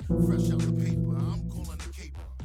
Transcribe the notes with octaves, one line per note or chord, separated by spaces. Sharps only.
A#1 A#2 E3 F3